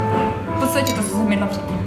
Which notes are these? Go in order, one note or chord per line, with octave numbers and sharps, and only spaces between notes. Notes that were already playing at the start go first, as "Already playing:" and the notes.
Already playing: A4
E4
D4